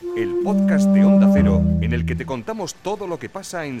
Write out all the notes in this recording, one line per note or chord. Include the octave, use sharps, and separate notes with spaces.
F4
G3
E2